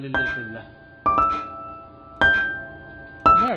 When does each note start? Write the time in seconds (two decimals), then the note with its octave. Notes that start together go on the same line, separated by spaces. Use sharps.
0.14 G6
1.06 D6
1.18 E6
2.21 G6
3.26 E6